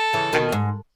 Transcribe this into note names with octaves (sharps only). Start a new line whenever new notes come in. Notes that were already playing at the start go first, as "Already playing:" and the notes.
Already playing: A4
C#3 E3
B2 D#3
G#2